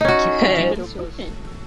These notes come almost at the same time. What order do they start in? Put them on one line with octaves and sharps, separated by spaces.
D#4 C#4 F#4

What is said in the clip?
Que pudim É, era o pudim.